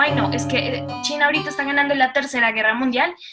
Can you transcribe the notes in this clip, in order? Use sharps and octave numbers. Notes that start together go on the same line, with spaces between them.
G2 C#3
B3
G4 C6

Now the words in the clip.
ay no, es que eh, China ahorita está ganando la tercera guerra mundial